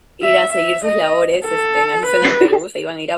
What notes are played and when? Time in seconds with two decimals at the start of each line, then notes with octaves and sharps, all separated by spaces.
0.23 E5
0.53 E5
0.84 D#5
1.45 A4
2.06 B4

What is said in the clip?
ir a seguir sus labores, este, en así suena Perú, se iban a ir a